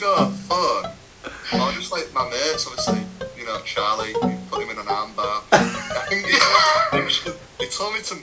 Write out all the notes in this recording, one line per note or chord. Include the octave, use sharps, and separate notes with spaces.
C3 E3 G3 E5
F5
E5
A#2 F#3
D#5
D5
D#5
A2 F#3 D5
C5
C#5
B4
A4
A#4
B2 F#3 A4
G#4
G4
B4
A#2 F#3 C#5
C#5
D#5
D5
C#5
D5
D#5
D#5
C#3 F3 C#5
C5
B4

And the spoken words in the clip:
go phone or just like my mates, obviously. You know, Charlie, you put him in an armbar. I think he told, me to mention, he told me to